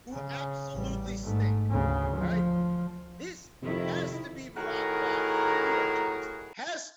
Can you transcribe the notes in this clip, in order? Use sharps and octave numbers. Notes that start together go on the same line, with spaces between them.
C#3
A1 G3
G#2 A3
D2 C#3
F3
F2 C3 D#3 E4
A2 D#3 F#4 G#4 A#4 A#5